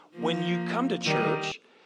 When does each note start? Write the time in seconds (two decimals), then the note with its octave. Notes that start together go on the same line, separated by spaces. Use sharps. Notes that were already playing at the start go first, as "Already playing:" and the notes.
0.15 F3 A#3
1.06 D#3 G3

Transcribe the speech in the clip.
when you come to church